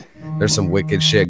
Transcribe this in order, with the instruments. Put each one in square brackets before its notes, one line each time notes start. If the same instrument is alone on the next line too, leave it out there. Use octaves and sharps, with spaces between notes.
[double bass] D#3
D#3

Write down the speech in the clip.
there's some wicked shit